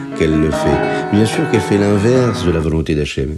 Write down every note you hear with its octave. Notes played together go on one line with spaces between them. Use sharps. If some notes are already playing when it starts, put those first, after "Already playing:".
Already playing: C#3 E4
A3
A3
D#2 D#4
E4
G#4
C#3 F#4
F#4
E1
D#3
E1 F#4
E1 A4
F#1
E2
B2
B2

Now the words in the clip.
qu'elle le fait. Bien sûr qu'elle fait l'inverse de la volonté d'Hachem.